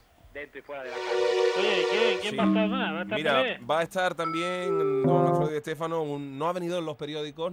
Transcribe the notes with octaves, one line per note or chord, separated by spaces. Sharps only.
F#4 A#4 B4 D5
G3 D#4
E6
G4
D#3 F3